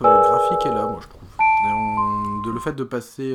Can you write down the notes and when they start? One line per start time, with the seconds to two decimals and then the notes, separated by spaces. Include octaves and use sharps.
0.04 G#4 A#4 B4 D5 G#5 E6
1.39 A5 D7
1.97 C6